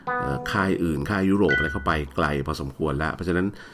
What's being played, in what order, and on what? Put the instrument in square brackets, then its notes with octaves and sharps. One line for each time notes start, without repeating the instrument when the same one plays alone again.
[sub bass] D#3 [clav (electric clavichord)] B3
[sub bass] C#2 [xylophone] F#6 B6 G7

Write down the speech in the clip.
ค่ายอื่นค่ายยุโรปอะไรเข้าไปไกลพอสมควรแล้ว เพราะฉะนั้น